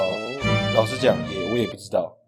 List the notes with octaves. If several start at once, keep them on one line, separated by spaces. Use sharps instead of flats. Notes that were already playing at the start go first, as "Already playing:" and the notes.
Already playing: E5
A1 G#2 E3 G3 D5
D2 C3 F3 A#3 D#5
D5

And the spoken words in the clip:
哦，老实讲也我也不知道。